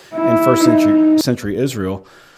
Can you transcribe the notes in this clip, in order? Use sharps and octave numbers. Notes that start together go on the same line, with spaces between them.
E4
D#4